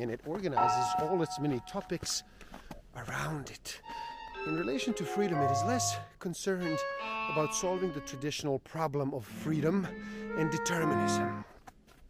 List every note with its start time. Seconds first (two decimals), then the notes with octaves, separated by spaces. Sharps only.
0.56 F#5 G#5 A#5 E6
3.83 A5 A#5
4.35 G4 E6
4.69 G#4 C5
5.02 F4 F#5
5.33 G#2 D#3 C#5 F5 C#6
6.61 C#5
6.99 A3
7.61 C#4
9.26 F2 A2 F#3
9.81 G#3 A4
10.29 A#4
10.79 G#2 C#3 E3 F4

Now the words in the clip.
and it organizes all its many topics around it. In relation to freedom, it is less concerned about solving the traditional problem of freedom and determinism,